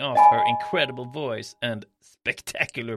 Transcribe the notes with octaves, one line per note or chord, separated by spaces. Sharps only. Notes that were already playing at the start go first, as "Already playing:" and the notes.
D#5 G#5 B5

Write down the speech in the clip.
off her incredible voice and spectacular